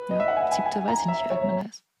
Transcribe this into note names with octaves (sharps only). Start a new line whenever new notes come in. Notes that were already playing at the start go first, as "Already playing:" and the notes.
Already playing: B4
D#5
E5
F#5
G#5
G#5
G#5
A#5
E5
C#5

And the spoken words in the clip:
Ja, siebte, weiß ich nicht, wie alt man da ist.